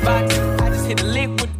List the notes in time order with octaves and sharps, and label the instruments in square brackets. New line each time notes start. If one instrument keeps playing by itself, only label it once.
[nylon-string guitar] A2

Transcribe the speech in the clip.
box. I just hit a lick with the